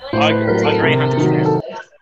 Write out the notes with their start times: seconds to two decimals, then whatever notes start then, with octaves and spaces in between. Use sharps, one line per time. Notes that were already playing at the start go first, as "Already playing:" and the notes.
0.13 A2 C5
0.30 B4
0.47 F#3 A#4
0.65 A4
0.82 C3 A#4
1.17 D#3 F#3
1.45 A4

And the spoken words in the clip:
I, I agree 100%